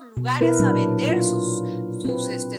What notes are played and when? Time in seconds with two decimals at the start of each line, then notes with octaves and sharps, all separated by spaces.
0.17 B2
0.41 E4 A#4 B4
0.59 A#2 F#3 D4
1.09 F4
2.05 C4 B4